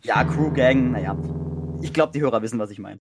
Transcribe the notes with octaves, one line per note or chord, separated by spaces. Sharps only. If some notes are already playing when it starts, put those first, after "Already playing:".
E2 D3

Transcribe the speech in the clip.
Ja, Crew Gang, naja. Ich glaube, die Hörer wissen, was ich meine.